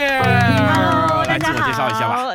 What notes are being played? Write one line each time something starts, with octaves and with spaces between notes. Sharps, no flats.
G2 B2 F#3 G4 A#4 F5
B3 C#4
G2 D3 D#4
C2 D#6 F#6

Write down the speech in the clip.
Hello，来自我介绍一下吧。